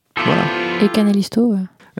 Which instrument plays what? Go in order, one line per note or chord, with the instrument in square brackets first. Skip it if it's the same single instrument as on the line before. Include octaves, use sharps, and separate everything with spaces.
[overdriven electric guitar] F3 B3 [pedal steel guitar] E4 G4 A4 [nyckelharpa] F4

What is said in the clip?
Voilà. Et Canalisto euh.